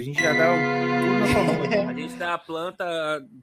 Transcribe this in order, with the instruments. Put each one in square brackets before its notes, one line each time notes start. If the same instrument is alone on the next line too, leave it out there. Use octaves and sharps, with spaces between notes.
[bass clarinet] C#3 [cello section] F3 B3 [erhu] F4 [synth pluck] B6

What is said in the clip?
A gente já dá tudo na sua mão. aqui. A gente dá a planta